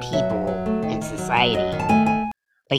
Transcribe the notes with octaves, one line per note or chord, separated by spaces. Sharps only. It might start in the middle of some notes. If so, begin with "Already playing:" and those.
Already playing: B2
F#3 E5
F#2
F#3
A3
D#3
D#3
F#3
F#3
F#2 D#5
D#3
A5
A3 G#5
G#5